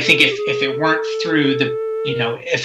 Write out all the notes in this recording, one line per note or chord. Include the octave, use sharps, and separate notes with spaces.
A4
G4
G#4
A4
A#4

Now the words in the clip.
think if, if it weren't through the you know if